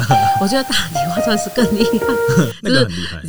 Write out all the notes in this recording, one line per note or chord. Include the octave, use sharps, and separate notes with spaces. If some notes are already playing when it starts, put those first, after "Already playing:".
G5
F5
D#5
A#4
A#4
A#4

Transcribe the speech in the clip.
我觉得大体化妆师更厉害，那个很厉害已。